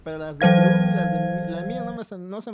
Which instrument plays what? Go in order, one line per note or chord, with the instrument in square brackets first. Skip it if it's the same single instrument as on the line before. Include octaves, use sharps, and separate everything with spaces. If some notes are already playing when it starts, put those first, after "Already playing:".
[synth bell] E3 F#3 C5 F5 G#6